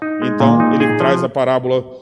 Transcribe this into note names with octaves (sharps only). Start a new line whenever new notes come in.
D#4
G#3
A#2
D#4
G#4
F3